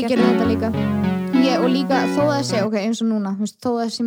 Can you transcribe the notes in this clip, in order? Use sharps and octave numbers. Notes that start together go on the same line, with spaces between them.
F#3 A3 C#4 F#4
F#2
C#3 G#3
F#3
C#4 E4
F#3
C#4 F#4 B4
B2
F#3 A3